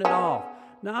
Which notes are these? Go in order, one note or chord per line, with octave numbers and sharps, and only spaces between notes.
B3 C#4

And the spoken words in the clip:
it off. Now,